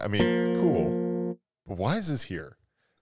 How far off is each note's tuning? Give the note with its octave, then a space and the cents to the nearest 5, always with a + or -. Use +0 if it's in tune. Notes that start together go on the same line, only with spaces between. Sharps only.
F3 +20 A#3 +0